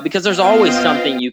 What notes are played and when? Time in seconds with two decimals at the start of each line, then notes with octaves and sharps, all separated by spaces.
0.23 B3 F4 C5 D#5 F5 G5